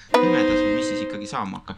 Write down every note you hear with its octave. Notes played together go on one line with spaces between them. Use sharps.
B3 D#4 B4 C5